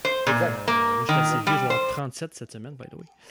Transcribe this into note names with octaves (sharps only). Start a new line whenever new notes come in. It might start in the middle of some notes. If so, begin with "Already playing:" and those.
C5
A#2
A#3
D#3
G3
C5